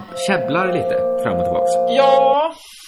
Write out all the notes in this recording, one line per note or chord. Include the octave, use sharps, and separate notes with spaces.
F3 E5
A#2
F3 G4
F3
A#2
F3
F3
A#2
F3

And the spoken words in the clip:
käbblar lite fram och tillbaks Ja,